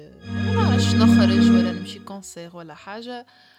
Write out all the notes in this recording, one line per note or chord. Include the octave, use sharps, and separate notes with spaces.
G2 A#3 D#6 G#6